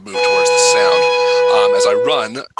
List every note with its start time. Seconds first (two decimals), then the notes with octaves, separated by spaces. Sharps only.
0.14 B4 G#5